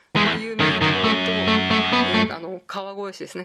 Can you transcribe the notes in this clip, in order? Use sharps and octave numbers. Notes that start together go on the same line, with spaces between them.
E2 G#3
F#2 D#3
F#2 D#3
A3
A3
A3
B3
A3